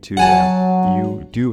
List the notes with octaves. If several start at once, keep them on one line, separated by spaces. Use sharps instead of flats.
F#3 F#5 G#5 A5